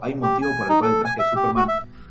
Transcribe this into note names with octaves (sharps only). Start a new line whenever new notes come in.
G4
G#5
D#4
A4
G#5
E5
G4
F#4
E5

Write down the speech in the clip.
Hay motivo por el cual el traje de Superman